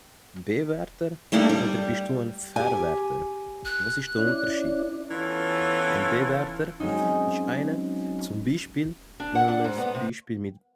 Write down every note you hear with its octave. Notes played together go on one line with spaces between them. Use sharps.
G3 A3 A#3 D4 D#4
G3
G4 G#5
F#6
C#4 E4 D5
E3 B3 C#4 F4 A4
F#3 G#3 C4 C#4 D#4
D4
F#5
D4
G#2
B3
C3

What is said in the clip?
Bewerter oder bist du ein Verwerter? Was ist der Unterschied? Ein Bewerter ist einer, zum Beispiel, nehmen wir das Beispiel mit,